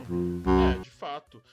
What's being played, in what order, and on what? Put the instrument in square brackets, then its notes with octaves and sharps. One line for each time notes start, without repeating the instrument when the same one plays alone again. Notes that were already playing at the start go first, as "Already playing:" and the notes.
[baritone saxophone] F2
[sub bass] C2 [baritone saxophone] F#2